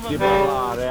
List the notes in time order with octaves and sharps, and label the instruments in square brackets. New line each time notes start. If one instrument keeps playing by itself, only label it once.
[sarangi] G3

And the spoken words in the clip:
va Di bene. parlare